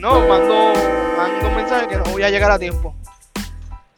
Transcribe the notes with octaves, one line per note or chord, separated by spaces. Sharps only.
C4 D#4 E4 A4 B4 D#5